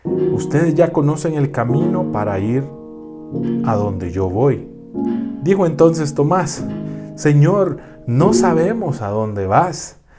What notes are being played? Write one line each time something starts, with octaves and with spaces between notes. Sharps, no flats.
D#3 F#3 C4 F4
D#3 A#3 F4 G#4
C#3 F3 A#3
A#2 G#3 C#4 F4
C3 D#3 G#3
A#2 F#3 C4 F4 G#4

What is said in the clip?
Ustedes ya conocen el camino para ir a donde yo voy. Dijo entonces Tomás, Señor, no sabemos a dónde vas,